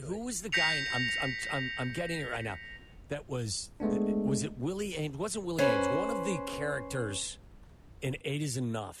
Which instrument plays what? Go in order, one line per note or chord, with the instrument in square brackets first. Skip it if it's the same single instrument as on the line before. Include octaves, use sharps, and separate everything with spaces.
[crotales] G6 A#6 B6 C#7 F7
[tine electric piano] G#3 A3 B3 D4
[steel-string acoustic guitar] C#4 B4 C5